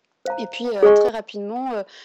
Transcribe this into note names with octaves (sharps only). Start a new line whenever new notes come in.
C5 F5 A#5
G#4 D#5 G#5 C#6